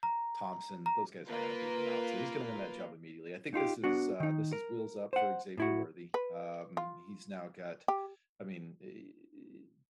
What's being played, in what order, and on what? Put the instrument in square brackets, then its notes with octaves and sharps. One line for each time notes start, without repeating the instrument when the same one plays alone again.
[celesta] A#5
A#5
[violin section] A#3 F4 B4
[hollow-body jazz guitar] D#4 F4 G4
B3 D4 F#4
D#3 D#4
A#4
C5 F#5
A2 E4 F#4
[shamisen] B4
F4
G4